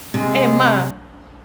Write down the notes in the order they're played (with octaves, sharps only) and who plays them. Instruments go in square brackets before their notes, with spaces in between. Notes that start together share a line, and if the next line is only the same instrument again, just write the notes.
[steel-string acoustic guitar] C3 [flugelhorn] G#3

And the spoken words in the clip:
É má.